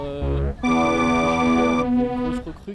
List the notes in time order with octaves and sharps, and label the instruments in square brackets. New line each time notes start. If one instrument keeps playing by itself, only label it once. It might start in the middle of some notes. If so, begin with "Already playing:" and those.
[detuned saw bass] C#2
[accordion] E2 D6 [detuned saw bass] B3